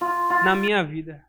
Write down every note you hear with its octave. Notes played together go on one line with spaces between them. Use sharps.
F4
F4